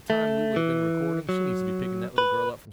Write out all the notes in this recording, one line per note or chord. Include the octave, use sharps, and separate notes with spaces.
A3
E3
F#3
B4